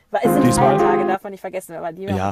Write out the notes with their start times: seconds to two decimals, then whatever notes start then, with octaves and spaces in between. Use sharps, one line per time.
0.25 D#3 G#3 C4 F4
0.43 F4
0.61 G4
0.79 F4 G#4